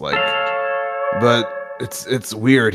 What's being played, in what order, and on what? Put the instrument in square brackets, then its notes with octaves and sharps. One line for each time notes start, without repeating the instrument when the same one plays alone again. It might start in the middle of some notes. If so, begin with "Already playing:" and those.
[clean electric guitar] A4 F5 [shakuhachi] C#5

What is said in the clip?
Like, but it's it's weird.